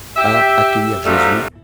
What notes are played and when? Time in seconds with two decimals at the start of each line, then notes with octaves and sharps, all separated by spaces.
0.16 G4 E5
1.05 F#2 F3 G3 A3 D#4